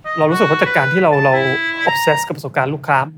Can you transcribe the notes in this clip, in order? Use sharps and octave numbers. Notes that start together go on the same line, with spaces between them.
D#5
F#4
B4
A5
E4
A#5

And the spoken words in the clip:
เรารู้สึกว่าจากการที่เราเรา obsess กับประสบการณ์ลูกค้า